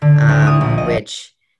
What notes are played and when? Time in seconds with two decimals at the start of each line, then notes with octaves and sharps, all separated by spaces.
0.02 D3
0.29 D2
0.47 D#6
0.61 A#1
0.78 D#5